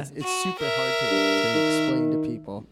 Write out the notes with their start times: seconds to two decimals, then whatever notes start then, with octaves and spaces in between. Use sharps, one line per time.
0.23 F#4
0.59 A#4 E5
1.10 G2
1.54 D#3